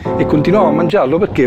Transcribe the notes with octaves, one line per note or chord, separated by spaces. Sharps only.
A2 F#3 A3 C4
A2 F#3 A3 C4